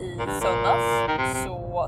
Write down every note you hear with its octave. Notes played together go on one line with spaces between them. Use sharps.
A#2
G2
A#2
D#3
C3
C3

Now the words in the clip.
i söndags så,